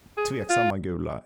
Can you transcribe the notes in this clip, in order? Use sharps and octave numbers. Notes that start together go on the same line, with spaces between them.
G#4
F4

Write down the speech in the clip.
tveksamma gula.